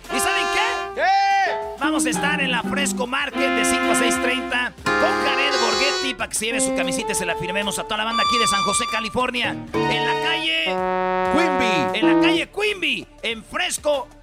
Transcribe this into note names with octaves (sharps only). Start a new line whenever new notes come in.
F4 G4
G#4 E5 F#5 A5
D#4
F3 F#3 D#4 G4 G#5
G3 B3 F#4
C4 F4
G#2 F4 G4 G#4 A#4 C5
F#4 B4
C4
A4
D6
A#2 D#3 D#4 C#5
D3 A#3 D4 E4 A4 D#5 F#5 A#5
F#3
E3 D#4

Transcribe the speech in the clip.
¿Y saben qué? ¿Qué? Vamos a estar en la Fresco Market de 5 a 6.30 con Jared Borghetti para que se lleve su camisita y se la firmemos a toda la banda aquí de San José, California. En la calle... Quimby. En la calle Quimby, en Fresco,